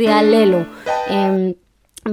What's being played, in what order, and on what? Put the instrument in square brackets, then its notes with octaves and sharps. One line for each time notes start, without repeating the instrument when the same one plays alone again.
[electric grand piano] A3 D4
B4 D#5 G5 A5